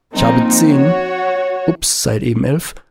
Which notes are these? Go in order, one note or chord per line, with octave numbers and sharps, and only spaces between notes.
F3 A#3 C4 D#4
F#4 C#5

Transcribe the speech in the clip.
Ich habe zehn, ups, seit eben elf,